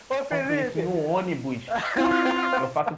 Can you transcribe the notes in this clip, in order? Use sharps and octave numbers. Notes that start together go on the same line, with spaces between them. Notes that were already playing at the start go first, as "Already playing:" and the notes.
C4 E4 F4